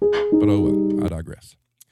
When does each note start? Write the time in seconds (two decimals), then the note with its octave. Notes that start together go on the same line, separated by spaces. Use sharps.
0.02 G#4
0.32 D#4
0.64 G3